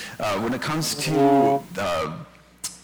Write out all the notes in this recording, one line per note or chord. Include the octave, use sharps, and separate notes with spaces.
B2
A2
D3
C3
C#3